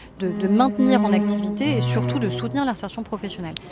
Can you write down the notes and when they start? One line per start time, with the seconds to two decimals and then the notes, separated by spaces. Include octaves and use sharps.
0.25 G#3
0.75 G#3
1.59 B2